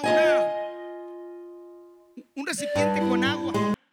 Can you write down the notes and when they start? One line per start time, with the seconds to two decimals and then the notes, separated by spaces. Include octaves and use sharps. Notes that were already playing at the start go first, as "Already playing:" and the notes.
0.04 F4 D#5 G#5
2.58 D5
2.75 G2
3.00 E4
3.54 G#3 C6